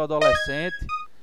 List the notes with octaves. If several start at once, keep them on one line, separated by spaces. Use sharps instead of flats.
D#5
G#6
D#6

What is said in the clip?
adolescente.